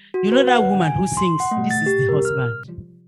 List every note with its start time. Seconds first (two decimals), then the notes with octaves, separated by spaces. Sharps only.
0.14 F#4
0.32 B4
0.47 F#5
0.84 G#5
1.17 C6
1.40 F#5
1.51 A3
1.71 A6
1.86 G4
2.09 A#4
2.25 F6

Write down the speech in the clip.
You know that woman who sings, This is the husband.